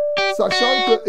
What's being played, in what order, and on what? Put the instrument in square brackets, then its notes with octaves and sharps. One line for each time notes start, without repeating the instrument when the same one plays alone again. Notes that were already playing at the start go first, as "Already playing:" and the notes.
Already playing: [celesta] D5
[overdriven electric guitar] G4
F#4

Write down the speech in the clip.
sachant que